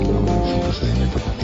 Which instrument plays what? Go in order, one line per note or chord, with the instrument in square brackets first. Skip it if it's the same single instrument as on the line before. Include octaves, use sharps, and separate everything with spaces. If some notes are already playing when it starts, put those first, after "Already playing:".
Already playing: [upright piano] G2 F3 C4
G#3
F3
C4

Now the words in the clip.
Es un procedimiento